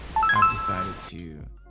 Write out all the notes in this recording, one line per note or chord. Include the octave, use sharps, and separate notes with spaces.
A5
E6
G#6
C6
E6